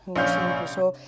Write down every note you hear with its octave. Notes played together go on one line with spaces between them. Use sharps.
A#1 C#4 F5 G6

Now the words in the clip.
No sé, incluso,